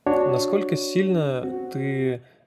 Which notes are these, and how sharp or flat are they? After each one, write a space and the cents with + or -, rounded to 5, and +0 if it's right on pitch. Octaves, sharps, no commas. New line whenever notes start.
D4 +0 F#4 -10 C#5 +0
C4 +0 F#4 +0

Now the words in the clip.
Насколько сильно ты